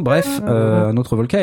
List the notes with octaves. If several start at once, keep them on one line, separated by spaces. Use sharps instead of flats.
C#5
C#4
G#3
C3
F3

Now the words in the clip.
Bref, euh, un autre Volca.